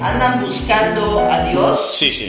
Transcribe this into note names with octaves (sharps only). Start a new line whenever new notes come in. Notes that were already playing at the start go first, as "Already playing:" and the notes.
Already playing: E1
E2
C#3
F3
E2 F#5
C#3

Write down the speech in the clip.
andan buscando a Dios, Sí, sí.